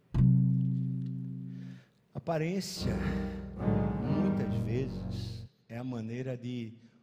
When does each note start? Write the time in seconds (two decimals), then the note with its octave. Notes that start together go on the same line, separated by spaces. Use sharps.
0.14 C3 F#3
2.76 B1 F2 D#3 G3
3.57 B1 A2 D3 D#3 F#3 G#3
4.03 E2 G#2 D#3 G3
4.47 F#1 A#2